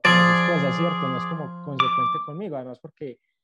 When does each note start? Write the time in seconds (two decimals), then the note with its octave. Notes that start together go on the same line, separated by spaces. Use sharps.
0.05 F3 G#4 D5
1.80 D6